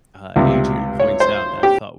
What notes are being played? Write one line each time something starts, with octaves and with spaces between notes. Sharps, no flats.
C#2 C3 G3
C#5
C5
G4